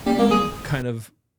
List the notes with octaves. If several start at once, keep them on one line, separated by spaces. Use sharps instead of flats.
G3 A#3 C#4
G#3 A#3 C4
G3 A#3 G#4